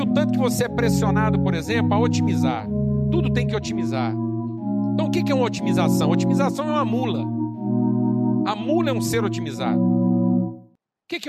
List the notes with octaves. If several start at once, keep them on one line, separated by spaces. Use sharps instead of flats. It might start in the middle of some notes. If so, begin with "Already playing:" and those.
Already playing: A#2 G#3 B3
D#2 C#3 F#3 C#4
G#2 E3 B3 D#4
D#2 C#3 G#3
A#2 A#3 E4
A#2 G#3 C#4
B2 F#3 A#3 C#4 E4
A#2 A#3 D#4
B2 G#3 B3 D#4
A#2 A#3 E4
A#2 F#3 B3 E4